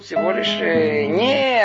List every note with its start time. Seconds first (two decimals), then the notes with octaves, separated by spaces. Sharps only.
0.16 G#3 E5
0.46 G#3
0.74 A2
1.03 G#3